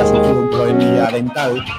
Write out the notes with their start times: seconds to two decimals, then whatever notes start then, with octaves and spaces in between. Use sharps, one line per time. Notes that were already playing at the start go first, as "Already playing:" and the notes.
Already playing: D#2 D#3 G#3 G#4
0.67 B2 F#3 C#4 F#4